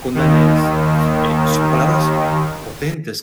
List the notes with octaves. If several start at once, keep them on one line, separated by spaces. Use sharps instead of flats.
D#2 D#3